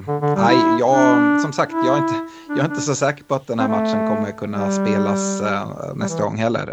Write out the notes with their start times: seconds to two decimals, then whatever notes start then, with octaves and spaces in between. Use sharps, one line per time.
0.08 D3
0.21 D3
0.35 G3
0.47 E4
0.89 D4
1.69 E4
2.48 D4
2.69 D4
3.59 C4
3.68 A3
4.48 G3
6.02 G3
6.09 E3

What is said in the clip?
Nej, jag, som sagt, jag är, inte, jag är inte så säker på att den här matchen kommer kunna spelas uh, nästa gång heller.